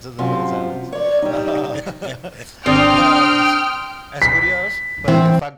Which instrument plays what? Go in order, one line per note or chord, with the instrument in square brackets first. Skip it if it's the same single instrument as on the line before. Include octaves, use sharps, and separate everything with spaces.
[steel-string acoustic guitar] F#2 C3 F3 F4
C#5 D5
G3 D#4
[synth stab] G#1 D5 [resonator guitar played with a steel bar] C4 [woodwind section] D4 C6 D#6 [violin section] G5 F6
[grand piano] B6
[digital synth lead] E3 [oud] C4